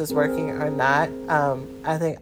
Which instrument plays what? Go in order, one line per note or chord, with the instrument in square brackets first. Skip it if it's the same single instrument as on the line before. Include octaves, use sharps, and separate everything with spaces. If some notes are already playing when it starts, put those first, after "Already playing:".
[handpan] C4 G#4 A#4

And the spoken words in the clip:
is working or not?" Um, I think